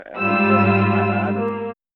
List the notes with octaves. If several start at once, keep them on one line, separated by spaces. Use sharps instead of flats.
G#2 G3 F4 E6
A#3